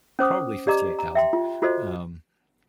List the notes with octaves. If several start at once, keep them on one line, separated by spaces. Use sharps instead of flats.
C#4 C5 D6 D#6
G4 D5 D#5 A#5 D6
A#5
E5 G5 C6
F4
F4 F#4 A4 C5 D#5